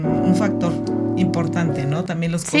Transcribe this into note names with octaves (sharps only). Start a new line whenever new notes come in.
A2 F#3 B3 D4
A2 F#3 B3 D4
C#3 F#3 C#4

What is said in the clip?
un, factor importante, ¿no? También los costos.